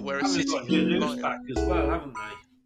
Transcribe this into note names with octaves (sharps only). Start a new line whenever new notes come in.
C#4
F#3 A#3 D#4 F4 B4
B3
C2 E4 G#4 A4 F#5 F#6
B5 D#6 F6 C#7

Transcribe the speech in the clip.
Whereas And they've City got can Jesus back as well, haven't they?